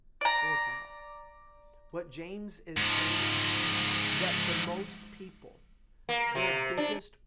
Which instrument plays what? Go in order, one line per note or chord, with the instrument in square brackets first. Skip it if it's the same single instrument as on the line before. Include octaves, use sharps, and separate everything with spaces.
[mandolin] D5 A#5
[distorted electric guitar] G#2 F3
[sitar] A#3
C3
D4